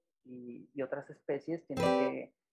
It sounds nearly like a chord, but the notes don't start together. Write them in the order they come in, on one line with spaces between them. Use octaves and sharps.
C4 B4 D5 G4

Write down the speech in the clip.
y, otras especies tienen que